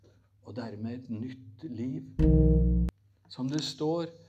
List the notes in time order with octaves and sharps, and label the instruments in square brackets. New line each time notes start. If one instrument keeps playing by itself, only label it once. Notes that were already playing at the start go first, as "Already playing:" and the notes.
[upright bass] B1 F3 [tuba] D#3